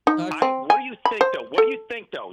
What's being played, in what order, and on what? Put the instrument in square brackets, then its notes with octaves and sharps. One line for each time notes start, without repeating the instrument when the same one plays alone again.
[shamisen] D#4
C4
G#5
B5
C5
A4